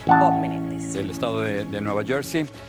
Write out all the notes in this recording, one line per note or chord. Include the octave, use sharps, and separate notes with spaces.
A1 F#5 A5